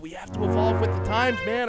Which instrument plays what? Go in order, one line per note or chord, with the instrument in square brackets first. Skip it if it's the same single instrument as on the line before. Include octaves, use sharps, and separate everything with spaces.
[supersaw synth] F#2 A#2
C5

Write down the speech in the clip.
We have to evolve with the times, man.